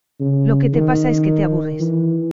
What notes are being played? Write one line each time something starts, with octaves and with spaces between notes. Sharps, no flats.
C#3
D#3
E3